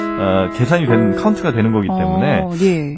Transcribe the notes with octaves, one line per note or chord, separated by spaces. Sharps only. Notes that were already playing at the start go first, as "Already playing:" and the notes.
Already playing: G#3 E4
F#3 E4 B4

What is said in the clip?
어, 계산이 된 카운트가 되는 거기 때문에 어, 예.